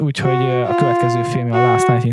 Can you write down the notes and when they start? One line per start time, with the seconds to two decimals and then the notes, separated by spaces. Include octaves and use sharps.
0.22 F#4
0.66 F4
1.54 F#4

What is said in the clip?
úgyhogy a következő film a Last Night in